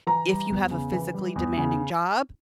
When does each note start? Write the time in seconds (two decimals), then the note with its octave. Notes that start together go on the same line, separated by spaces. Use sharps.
0.07 E3 A#5
0.29 G3
0.50 E2
0.71 C#3
0.93 E3
1.14 G3
1.36 E2
1.57 C#3